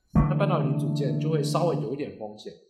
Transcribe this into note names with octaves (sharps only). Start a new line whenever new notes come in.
D3 E3 A3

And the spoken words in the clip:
那半导体零组件就会稍微有一点风险，